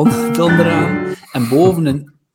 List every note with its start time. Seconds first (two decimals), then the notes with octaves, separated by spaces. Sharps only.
0.05 A#3 G5 E6
0.46 E2 G#2 D4 G5 F#6 A6
0.69 D3 F#3 D4 F4 C7
0.84 F#3